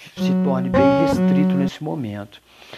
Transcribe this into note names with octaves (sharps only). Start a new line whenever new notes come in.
F#3
C#4
F#3